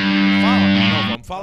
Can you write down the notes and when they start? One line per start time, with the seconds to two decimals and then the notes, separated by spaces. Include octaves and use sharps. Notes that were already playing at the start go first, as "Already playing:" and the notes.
Already playing: G2
0.75 A2